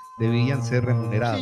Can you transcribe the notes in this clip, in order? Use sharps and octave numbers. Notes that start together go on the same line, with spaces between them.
A#2
A#2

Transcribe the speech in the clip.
debían ser remuneradas.